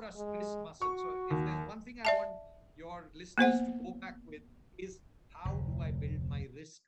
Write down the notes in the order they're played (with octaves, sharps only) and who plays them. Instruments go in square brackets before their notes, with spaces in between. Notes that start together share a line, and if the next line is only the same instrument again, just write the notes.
[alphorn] G#3
[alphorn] F#4 [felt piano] C#6
[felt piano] D#2
[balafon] D5 E5 A5
A#3 B3 C5 F#5
[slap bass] F1 D2